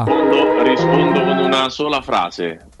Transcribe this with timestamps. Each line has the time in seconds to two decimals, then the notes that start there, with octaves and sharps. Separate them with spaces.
0.07 D#4 G#4 A#4 B4
0.79 E3 F4 G4 C5 A#5
1.11 F#3 E5 G5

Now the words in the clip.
Rispondo, rispondo con una sola frase.